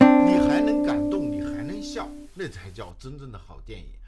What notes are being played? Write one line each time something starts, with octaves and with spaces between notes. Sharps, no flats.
C4 D4